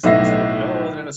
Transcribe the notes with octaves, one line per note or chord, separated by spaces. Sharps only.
B1 A2 B3 E5 A#6 C7